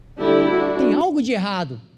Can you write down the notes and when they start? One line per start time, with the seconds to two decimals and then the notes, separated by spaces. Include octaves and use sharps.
0.19 D3 G3 D4 E4 G4
0.50 D4 F#4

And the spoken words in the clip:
Tem algo de errado.